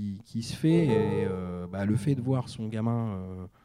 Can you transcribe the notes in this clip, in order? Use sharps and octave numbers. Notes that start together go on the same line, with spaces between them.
A4
C2 C3 D#3 G3 G#4
A4
G#4
A#4
A4
G2 D3 G3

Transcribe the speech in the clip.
qui, se fait, et bah, le fait de voir son gamin